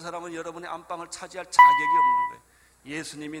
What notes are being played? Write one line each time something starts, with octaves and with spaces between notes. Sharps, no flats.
B5